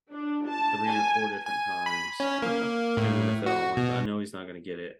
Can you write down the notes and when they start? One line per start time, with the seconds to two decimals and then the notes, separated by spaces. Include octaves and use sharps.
0.12 D4
0.47 A5
0.86 G#5
1.46 G#5
1.86 B5
2.20 C#4
2.42 A#3
2.97 A2
3.46 F#4
3.77 B2